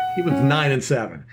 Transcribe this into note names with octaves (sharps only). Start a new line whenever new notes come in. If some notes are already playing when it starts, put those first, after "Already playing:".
Already playing: F#5
C#4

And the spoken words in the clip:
He was 9 and 7.